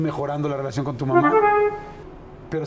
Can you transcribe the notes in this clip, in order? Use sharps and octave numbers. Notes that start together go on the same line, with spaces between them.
F4
D4
A4
G#4